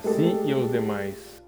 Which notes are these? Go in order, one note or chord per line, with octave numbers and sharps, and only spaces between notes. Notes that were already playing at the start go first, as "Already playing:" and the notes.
G#3 A3 G4 A4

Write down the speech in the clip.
si e aos demais